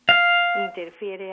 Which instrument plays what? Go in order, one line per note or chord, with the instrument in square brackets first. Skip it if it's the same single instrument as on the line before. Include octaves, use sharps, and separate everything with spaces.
[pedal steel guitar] F5